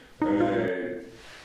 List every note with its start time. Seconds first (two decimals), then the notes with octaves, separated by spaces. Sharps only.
0.21 A#1 A#2 G#3 C4 D#4
0.40 F4